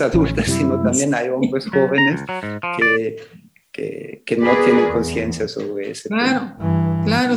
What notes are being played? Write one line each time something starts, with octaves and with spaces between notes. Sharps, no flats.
A1 C#4
F#2 C3 G3 E4
F#3
A#5
C#2
F#3
G#2
F3
D5
B3 G#4 A#4 B4 D5
E2
G2 E3